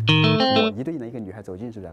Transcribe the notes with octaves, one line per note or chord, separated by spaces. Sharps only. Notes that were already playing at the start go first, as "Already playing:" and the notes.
Already playing: A2
D#3
A3
C4
A3